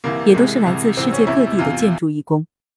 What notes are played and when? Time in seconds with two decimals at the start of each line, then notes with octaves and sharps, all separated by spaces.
0.04 C2 C3 E3 A#3
0.34 C2 C3 E3 G#3
0.66 C2 C3 E3
0.97 C2 C3 E3 C4
1.12 C#4
1.27 E2 C3 E3 E4
1.52 E4
1.58 E2 C3 E3 F4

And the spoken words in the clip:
也都是来自世界各地的建筑义工。